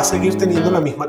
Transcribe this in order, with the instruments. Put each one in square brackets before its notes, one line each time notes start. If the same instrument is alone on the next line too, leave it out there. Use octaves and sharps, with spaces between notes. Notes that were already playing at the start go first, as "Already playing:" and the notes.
Already playing: [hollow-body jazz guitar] F#3 C#4 E4 G#4
[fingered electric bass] F#2
G#2
[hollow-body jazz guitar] F#2 E3 A#3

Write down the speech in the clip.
a seguir teniendo la misma